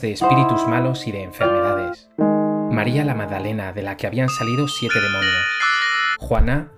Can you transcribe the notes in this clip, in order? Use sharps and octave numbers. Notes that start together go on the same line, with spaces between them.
D#4 E4 C5 F#5
F4 D5 G5 F6
D#3 G#3
D#6 E7
G7
F6 F#6 A6 D7 D#7
A#6 F#7
D6 E6 F#6 A6 C7
A#6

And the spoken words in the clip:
de espíritus malos y de enfermedades. María la Magdalena, de la que habían salido siete demonios. Juana,